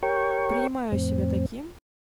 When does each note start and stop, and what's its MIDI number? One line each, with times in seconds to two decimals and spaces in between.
0.03 0.67 67
0.03 0.67 70
0.03 0.67 73
0.03 0.67 79
0.03 0.67 85
0.92 1.46 41
0.92 1.46 45
0.92 1.46 60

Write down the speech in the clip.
Принимаю себя таким,